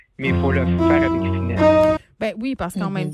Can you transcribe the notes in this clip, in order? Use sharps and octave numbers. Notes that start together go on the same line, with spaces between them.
F2 F3
E4
F#2
D#4